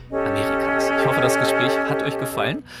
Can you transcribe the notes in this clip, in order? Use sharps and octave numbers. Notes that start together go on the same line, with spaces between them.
C#4 G4 A4 D#5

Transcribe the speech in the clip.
Amerikas. Ich hoffe, das Gespräch hat euch gefallen